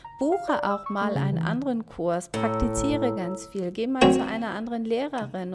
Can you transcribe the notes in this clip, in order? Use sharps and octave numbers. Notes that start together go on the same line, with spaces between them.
A#5
F5
D5
E6
C#6
A3
C#3
E3
A2 C#5 A#5 E6
D2 F#3 C4 C#5 G5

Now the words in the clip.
buche auch mal einen anderen Kurs, praktiziere ganz viel, geh mal zu einer anderen Lehrerin